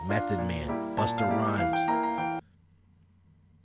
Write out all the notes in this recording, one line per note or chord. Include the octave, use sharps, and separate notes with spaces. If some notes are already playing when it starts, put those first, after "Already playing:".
Already playing: A#5
D4 F4
A#2
G3 A#3 E4 G4
A#2 A5
F5
G3 A#3 E4 G4
E3 F5
G5
A#3 E4 A#4 A#5
A#5
E3 G5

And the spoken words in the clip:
Method Man, Busta Rhymes.